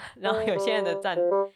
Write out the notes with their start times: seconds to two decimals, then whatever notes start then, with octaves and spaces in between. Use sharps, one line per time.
0.26 A3
0.55 G3
1.16 F3
1.31 G3